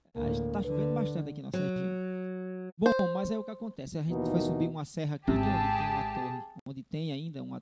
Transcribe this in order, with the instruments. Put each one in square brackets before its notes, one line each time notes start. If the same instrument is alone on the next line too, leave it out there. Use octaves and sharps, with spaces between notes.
[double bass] D2 A2 [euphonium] A#3
[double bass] D3 [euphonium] B4
[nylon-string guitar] F#3
[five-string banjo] C5
[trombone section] D#2 B2 E3 A#3 D#4
[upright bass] G#1 [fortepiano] C3 [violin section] G4 G#4 A5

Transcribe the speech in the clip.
Está chovendo bastante aqui na nossa região. Bom, mas é o que acontece. A gente foi subir uma serra aqui, onde tinha uma torre, onde tem ainda uma